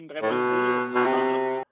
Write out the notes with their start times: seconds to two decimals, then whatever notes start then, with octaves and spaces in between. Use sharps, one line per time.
0.22 A2
0.31 B2
0.95 B2
1.05 C3